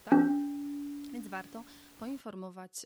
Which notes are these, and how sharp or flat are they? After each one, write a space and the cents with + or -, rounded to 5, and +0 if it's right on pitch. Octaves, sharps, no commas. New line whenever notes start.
D4 -40